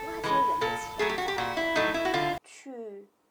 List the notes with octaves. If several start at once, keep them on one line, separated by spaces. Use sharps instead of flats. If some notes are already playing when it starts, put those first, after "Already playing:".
Already playing: A4
E3 G#3
A#2 A4
F#3 A3 G#4
G4
F#4
G4
A#2 F#4
E4
F#3 A3 D#4
E4
F#4
D3 F4